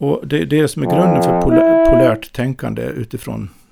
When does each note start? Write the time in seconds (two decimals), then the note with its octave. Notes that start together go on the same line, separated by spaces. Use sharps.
0.85 F2
1.49 E4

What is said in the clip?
Och det är det som är grunden för polärt tänkande utifrån